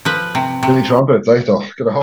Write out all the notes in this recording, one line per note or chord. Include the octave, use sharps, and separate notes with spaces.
F3 B4
C3
C3